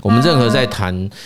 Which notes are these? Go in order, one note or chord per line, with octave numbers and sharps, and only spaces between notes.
A#3
G#3
A#3
G#3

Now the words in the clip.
我们任何在谈，